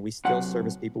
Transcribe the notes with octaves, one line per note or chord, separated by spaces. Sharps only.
C3 F#3 F#5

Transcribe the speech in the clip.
We still service people.